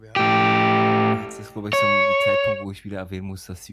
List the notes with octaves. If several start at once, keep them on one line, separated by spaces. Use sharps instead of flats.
A2 G4
C#5